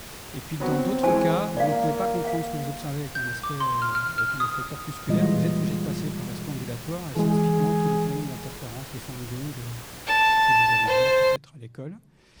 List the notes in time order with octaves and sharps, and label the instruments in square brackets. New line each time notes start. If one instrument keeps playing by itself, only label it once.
[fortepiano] F#3 B3 F#4 [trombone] C4
[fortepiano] E3 G#3 [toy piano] C5 G#5 A5
[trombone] A#3 [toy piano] D5 F5
[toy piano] F5 F#5
[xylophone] G6
D6
C6
F6
F6
F6
D#6
[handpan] A#2 E3 G3 G#3 F4 D#5
[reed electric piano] E3 G#3 [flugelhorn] G#4
[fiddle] A5
C5